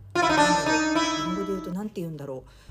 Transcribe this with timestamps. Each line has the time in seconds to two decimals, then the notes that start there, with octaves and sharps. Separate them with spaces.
0.15 F4
0.22 E4
0.29 D#4
0.37 D4
0.66 D#4
0.95 E4